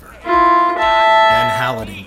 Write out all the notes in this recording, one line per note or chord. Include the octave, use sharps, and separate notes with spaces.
E4 F4
E5 A5